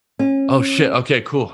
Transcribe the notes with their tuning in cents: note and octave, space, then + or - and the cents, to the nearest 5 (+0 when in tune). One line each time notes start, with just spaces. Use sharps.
C#4 -30